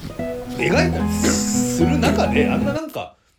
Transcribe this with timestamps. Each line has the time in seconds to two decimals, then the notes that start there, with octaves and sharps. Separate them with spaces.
0.10 D#5
0.19 B3 E5
0.45 B2
0.59 G#5
0.73 E2
0.93 F#5
0.99 G#3 G#5
1.27 B3
1.53 B2
1.80 E2 F#5
2.07 G#3 E5
2.25 G#5
2.34 B3 F#5
2.61 B2 G#5